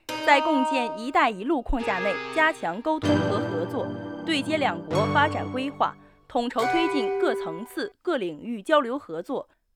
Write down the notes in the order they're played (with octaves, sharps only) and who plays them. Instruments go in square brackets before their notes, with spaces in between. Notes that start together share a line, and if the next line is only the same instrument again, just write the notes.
[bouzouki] D#4
[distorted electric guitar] C3 [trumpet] G#4 [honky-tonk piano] A#4
[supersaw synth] G2 A#2 E3 G3 D4 G6
G2 D3 C#6
[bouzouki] G4 B4 F#5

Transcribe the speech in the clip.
在共建“一带一路”框架内加强沟通和合作，对接两国发展规划，统筹推进各层次、各领域交流合作。